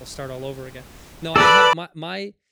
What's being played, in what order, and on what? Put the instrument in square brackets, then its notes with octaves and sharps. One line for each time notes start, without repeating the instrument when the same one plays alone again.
[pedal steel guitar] A4 B4 [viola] D5 B5